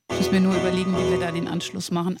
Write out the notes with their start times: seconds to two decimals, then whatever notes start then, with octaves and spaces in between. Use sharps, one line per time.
0.10 E2 B2 B3
0.51 E2 B2 B3
0.93 E2 B2 B3